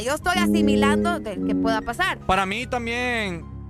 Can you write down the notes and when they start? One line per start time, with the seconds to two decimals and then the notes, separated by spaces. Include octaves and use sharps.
0.35 G#2
1.36 F#2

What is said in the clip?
Yo estoy asimilando de que pueda pasar. Para mí también